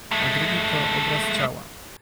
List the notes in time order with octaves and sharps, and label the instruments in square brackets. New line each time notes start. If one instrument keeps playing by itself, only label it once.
[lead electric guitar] G#3 A3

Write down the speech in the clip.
a drugi to obraz ciała.